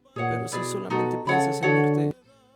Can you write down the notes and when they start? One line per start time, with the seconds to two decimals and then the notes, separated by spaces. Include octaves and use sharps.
0.16 A#2 G#4 C#5 F#5
0.52 B2 E4 G#4 B4 D5
0.90 B2 D#4 F#4 A4
1.27 C#3 A4 C#5 F#5 B5
1.63 D3 F#4 A4 C#5 F#5